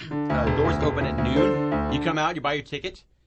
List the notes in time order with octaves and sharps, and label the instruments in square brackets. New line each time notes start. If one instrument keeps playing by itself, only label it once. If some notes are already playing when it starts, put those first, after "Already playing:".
[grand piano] D3
D2
E1
D2
E1
D2
D2
D3 A4 C5
D3
D2
D3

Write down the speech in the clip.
uh, doors open at noon. You come out, you buy your ticket,